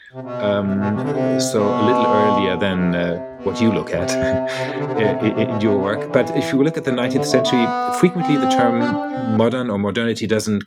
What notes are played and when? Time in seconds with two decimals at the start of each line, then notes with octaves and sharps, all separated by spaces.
0.13 C3
0.23 B2
0.63 C3
0.78 B2
0.93 C3
1.02 D3
1.11 C3
1.53 B2
2.67 D3
2.75 C3
3.36 B2
3.96 C3
4.56 C3
4.64 D3
4.71 C3
4.77 D3
4.85 C3
4.92 D3
4.99 C3
5.17 B2
5.32 C3
5.47 B2
5.62 C3
5.77 D3
5.93 D3
6.08 E3
6.83 C3
6.98 C3
7.13 D3
7.29 A3
7.44 B3
8.19 C4
8.80 D4
9.10 C4